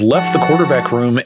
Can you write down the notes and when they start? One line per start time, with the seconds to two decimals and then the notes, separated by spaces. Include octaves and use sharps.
0.14 G#2 F3 F#4 F#5 A5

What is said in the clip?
left the quarterback room